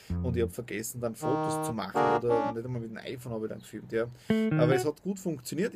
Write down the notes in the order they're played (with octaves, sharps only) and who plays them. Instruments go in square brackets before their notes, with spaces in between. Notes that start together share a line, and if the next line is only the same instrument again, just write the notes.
[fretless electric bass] F2
[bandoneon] D#3
D3 A#3 D4 F#4 G#4 A#4
C#4 D4
[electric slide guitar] A3
D#3
F#4